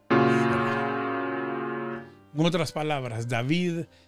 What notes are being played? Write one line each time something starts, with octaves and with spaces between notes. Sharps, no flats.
A#2 C#3 F4 F#4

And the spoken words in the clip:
Selah. En otras palabras, David